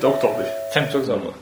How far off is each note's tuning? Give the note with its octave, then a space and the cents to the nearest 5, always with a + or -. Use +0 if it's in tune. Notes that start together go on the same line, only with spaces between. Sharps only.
C#5 +0 E5 +0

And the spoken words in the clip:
oktober. 5. oktober.